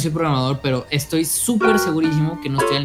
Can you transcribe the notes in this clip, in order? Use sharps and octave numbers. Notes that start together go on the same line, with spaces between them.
F#4 A#4 B4 G5
D4
F4 A4 C#5 B5